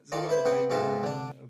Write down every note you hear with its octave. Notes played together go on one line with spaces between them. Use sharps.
D#3 F4 A4 D5
E4 B4 C5
C3 B3 F#5 G5
B1 G#2 B2 F4 A4 E5
D3 D4